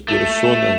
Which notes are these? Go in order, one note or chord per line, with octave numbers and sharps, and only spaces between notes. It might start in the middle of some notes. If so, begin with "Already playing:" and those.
A3